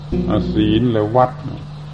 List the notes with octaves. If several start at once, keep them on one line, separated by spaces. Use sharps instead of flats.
B1 B2 F3 F#3